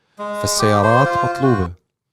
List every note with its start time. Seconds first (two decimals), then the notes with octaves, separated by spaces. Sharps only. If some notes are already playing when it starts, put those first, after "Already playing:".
0.19 G#3
0.59 G4
0.83 C5
1.05 F4
1.43 F#4